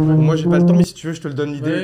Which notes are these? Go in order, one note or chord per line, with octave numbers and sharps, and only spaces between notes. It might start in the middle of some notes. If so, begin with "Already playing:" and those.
Already playing: D#3
F3